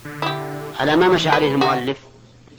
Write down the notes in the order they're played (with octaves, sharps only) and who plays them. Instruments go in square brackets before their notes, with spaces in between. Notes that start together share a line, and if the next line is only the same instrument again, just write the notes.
[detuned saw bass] D3
[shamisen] E4 G4
[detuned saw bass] E3
[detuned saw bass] G#1 [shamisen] B4
[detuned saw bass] D3 [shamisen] F#4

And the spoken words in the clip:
على ما مشى عليه المؤلف